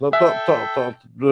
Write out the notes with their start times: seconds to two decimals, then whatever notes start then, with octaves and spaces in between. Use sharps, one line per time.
0.13 A4 E5 G5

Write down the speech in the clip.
No to, to, to,